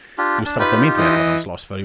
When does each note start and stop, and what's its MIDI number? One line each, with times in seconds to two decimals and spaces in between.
0.18 0.39 62
0.18 0.39 65
0.18 0.39 67
0.46 0.58 62
0.46 0.58 81
0.59 1.15 63
0.59 1.15 65
0.59 1.15 67
0.59 0.82 71
0.97 1.38 52
0.97 1.38 75